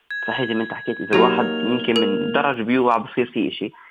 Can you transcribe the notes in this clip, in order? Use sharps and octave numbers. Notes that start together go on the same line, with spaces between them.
G#6
F#3 A#3 D#4 G4 G#4 F6 F7
A#3 A#4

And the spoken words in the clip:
صحيح زي ما انت حكيت إذا الواحد يمكن من درج بيوعى بصير فيه شيء